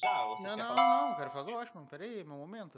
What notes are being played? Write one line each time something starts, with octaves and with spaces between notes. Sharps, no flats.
F#5 A5 B5
F5 F#5 B5 D6 E6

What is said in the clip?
Já? Vocês Não, não, não, quero falar do ótimo. Pera aí, meu momento.